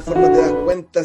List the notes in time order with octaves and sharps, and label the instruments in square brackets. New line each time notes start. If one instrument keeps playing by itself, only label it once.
[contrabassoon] E3
[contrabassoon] D3 [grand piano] F#4
[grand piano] B4
[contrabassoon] D3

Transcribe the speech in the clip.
forma te das cuenta